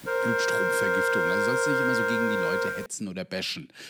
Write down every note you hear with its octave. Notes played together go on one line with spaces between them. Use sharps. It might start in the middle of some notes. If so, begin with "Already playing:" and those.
A#4 C5